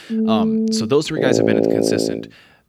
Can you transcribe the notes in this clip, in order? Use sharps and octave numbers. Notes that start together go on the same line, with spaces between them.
A3
A1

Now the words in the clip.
Um, so those three guys have been consistent